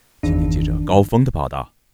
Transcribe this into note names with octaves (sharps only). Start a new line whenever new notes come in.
G1 E2 D#3 D4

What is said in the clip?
请听记者高峰的报道。